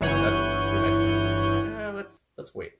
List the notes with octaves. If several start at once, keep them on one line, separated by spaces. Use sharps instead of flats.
G1 E3 C#5 F#5 G6 D#7